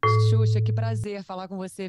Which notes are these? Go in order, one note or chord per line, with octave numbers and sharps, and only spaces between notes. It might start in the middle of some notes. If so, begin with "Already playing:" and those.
A2